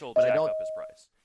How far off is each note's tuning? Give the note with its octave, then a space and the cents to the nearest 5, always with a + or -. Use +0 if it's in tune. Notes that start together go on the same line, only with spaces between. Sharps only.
D#5 +20